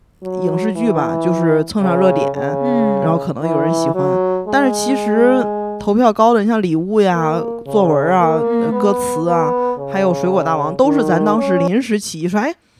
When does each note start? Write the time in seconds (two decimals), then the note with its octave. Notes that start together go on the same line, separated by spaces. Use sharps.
0.23 F#3
0.76 E3
1.81 C#3
2.35 C#3
3.42 E3
3.94 F#3
4.47 G#3
7.13 A#3
7.66 C#3
8.20 A#3
8.72 B3
9.25 B3
9.79 C#3
10.85 D#3
11.37 C#4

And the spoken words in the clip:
影视剧吧，就是蹭上热点，嗯，然后可能有人喜欢，但是其实投票高的，你像礼物呀、作文啊、歌词啊，还有水果大王，都是咱当时临时起意说，哎。